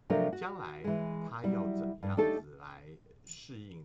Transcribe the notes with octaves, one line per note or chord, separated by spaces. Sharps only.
C3 F3 F#3 A3 D4 A#4
F#4
E3 G#3
F#3 G3 E4
G2
A3 D4 D#4 G4 A4